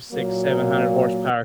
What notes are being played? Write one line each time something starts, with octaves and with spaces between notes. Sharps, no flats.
A#2 F#3 A#3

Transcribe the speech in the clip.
six, seven hundred horsepower